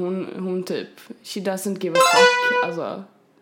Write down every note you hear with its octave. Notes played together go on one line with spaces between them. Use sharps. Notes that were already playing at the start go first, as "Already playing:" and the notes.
C5
E6
F5
A5
B4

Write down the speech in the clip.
Hon, hon typ, she doesn't give a fuck. Alltså,